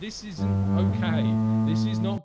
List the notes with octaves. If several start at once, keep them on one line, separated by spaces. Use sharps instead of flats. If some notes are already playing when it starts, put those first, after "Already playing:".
G2
G2
A2